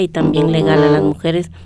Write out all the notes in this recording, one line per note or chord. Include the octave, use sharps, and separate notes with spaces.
G1
D3
A2
G2
D3
G2